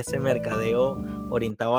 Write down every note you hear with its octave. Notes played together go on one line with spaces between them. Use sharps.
A1 A2 E3 B4
D5
B1 B2 G3 D6
D2 D3 G3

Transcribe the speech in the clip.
ese mercadeo orientado